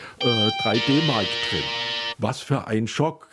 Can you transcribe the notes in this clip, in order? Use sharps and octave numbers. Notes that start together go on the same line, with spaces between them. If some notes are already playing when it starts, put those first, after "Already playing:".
G5
A#4 D5